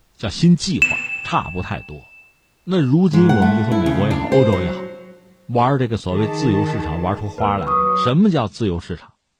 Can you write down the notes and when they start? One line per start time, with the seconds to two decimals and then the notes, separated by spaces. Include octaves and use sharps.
0.82 E7
3.13 G#2
3.29 F#5
3.42 A3
3.72 E4
3.86 C#3
4.11 D4
4.32 C5
4.52 F#3
6.11 D#3 G#4 A5
7.38 D#2 B4 E6
7.67 F#3 C#6 D#6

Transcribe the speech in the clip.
叫新计划，差不太多。那如今我们就说美国也好，欧洲也好。玩这个所谓自由市场玩出花来了。什么叫自由市场？